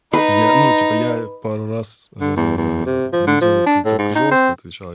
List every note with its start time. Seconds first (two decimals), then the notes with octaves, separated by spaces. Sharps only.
0.13 D#4 B4 A#5
2.21 D3
2.36 E2
2.57 E2
2.86 C3
3.13 F3
3.27 D3
3.41 F3
3.66 D4
3.85 A2
3.98 G#2
4.15 D#4
4.31 C4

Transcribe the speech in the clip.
Я, ну, типа, я пару раз э, видел, ты так жестко отвечал,